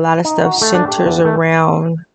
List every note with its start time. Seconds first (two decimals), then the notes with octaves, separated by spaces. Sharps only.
0.25 D#4
0.45 F#4
0.61 A3
0.74 D4
0.88 G4
1.06 E2
1.25 A3